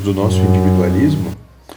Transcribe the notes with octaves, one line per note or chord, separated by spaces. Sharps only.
F#2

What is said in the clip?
do nosso individualismo,